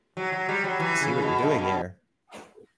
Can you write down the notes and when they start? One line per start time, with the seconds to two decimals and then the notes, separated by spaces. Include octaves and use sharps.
0.17 F#3
0.32 F#3
0.49 G3
0.64 F#3
0.80 E3
1.01 C#3
1.22 B2
1.43 G2
1.58 B2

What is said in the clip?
I see what you're doing here